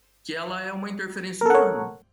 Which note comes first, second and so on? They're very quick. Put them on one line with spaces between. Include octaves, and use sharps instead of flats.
A#4 A4 F#5 C#5